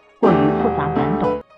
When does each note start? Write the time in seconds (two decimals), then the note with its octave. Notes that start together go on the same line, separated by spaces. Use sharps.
0.23 E2 E3 A3 D4 G4
0.60 E1
0.96 D2 D3 A3
1.24 B4